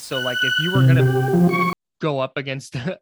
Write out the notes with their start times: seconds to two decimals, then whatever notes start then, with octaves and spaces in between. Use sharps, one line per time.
0.12 F#6
0.75 C3
0.99 G4
1.33 F3
1.49 C#6